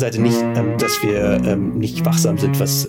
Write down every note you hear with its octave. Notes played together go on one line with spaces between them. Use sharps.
A#2
G#4
B1
E3
C#3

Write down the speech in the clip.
Seite nicht, ähm, dass wir ähm, nicht wachsam sind, was,